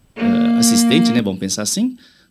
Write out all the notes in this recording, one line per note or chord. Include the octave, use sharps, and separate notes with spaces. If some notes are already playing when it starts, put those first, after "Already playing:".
A#3